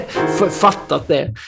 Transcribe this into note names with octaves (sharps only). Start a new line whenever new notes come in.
D#3 E4 F#4 G#4 C5